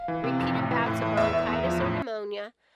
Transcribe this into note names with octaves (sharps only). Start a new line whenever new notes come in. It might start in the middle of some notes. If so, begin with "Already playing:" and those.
Already playing: F5
E3
C3
F2
A2
E3
A2
A2
E2 E5
E2
E2
F3
A2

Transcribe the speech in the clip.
repeated bouts of bronchitis or pneumonia,